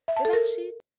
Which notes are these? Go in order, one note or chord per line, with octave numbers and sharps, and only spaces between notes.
E5
A5
A4
A#4